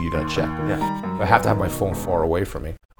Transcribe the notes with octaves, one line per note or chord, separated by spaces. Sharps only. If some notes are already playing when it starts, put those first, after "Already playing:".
Already playing: C6
D#2
D#2
D#3
G3 A#5
F#2
B3
D#3
B2
E1